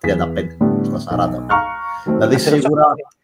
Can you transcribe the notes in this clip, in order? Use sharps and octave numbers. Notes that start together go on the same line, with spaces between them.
E2 G#4 B6
A2 D3 G3 B3 D4
B1
F5 A#5 C#6 F6 F#6
D#3 F#3 A3 C4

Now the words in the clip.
35 μου, στα 40 μου. Δηλαδή σίγουρα